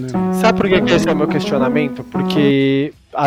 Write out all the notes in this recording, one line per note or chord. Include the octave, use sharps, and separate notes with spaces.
F#3
G#3
B3
G#3
E3
F#3
E3
F#3
G#3
B3
B3
F#3
G#3